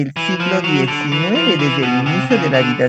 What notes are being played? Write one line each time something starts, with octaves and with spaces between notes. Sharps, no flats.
E3
F3
F#3
D3
E3
F3
E3
B2
C3
C#3
D3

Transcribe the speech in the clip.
el siglo XIX, desde el inicio de la vida